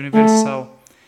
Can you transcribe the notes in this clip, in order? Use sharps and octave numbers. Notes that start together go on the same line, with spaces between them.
A3